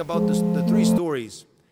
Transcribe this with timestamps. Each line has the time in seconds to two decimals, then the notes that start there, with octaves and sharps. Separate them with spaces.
0.13 F3 G#3
0.67 A3